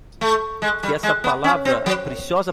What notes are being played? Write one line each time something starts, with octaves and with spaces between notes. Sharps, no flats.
A3
G#3
G3
G#3
B3
C#4
C4
F#3